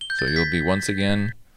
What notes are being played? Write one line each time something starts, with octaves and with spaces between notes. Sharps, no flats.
G7
G6
A6
G#6
B6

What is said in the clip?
So you'll be once again